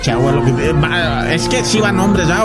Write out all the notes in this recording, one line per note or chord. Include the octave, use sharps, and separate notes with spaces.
A#2 F4
A#2
F3
F3
A#2
A#2
F3
F3
A#2
A#2
F3
F3